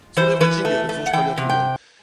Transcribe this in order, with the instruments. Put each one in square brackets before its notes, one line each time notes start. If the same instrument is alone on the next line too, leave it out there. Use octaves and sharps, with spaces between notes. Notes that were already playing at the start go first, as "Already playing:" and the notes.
[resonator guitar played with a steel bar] E3 C5
E3 B4
A3
A3
F#5
E3 G5
C3
G5